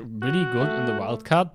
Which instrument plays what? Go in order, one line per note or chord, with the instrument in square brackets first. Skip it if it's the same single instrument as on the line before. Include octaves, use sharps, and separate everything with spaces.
[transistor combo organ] F#4
[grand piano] A3